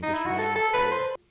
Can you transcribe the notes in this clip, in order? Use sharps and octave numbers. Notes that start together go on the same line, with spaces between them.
D#4
E4
F#4
A4
A4
B4
C5